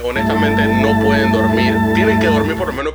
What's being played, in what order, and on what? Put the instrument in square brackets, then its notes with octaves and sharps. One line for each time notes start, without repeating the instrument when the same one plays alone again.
[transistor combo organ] G2 A3 E4 A5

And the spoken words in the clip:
honestamente no pueden dormir. Tienen que dormir por lo menos